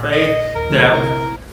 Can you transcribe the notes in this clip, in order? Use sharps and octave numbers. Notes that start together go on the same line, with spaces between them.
D#5
D#2 A#4
D3 F3 A3
C3 E4 A#4